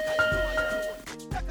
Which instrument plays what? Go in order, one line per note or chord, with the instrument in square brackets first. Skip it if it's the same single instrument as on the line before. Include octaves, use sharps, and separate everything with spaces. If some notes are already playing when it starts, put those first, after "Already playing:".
Already playing: [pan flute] D#5
[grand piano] F6
F6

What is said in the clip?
cause you know you're one. Take